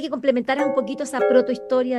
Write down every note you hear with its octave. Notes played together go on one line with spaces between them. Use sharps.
D#4 C5 C#5 G5 C#6
G#4 B4 C5 D5 G5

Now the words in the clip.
que complementaras un poquito esa protohistoria